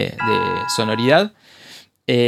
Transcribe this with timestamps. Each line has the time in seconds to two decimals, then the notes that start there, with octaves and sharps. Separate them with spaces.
0.19 G#5 B5 F6 G#6 B6 E7